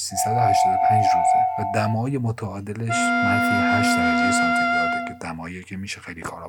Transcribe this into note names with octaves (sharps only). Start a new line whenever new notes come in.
F5 F#5 A5
B3 F5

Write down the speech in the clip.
385 روزه و دمای متعادلش منفی 8 درجه سانتیگراده که دمایی که میشه خیلی کارا